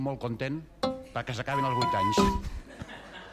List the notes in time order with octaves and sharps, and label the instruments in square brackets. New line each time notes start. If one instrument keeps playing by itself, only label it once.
[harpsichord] C4
[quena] B5
[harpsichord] F5
C2 D#6